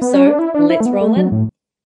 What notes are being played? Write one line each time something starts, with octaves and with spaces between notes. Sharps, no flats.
B3
C#4
D4
E4
D4
E4
A3
B3
A3
F#3
A2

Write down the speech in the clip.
So let's roll in.